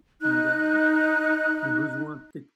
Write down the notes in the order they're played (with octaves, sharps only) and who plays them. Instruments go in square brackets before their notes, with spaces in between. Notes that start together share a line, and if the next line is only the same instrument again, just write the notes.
[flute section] D#4 F#6